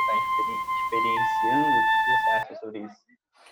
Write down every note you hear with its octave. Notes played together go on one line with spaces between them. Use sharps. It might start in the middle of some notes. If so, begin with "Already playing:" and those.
Already playing: C6
C6
C6
A5